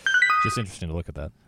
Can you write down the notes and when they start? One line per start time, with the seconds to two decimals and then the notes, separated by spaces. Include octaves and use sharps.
0.06 G6
0.14 F#6
0.22 B6
0.30 D#6